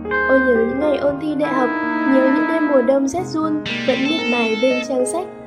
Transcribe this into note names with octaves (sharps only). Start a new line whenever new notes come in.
C5
D#4 E4
G3
G3
A4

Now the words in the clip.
Ôi nhớ những ngày ôn thi đại học, nhớ những đêm mùa đông rét run, vẫn miệt mài bên trang sách,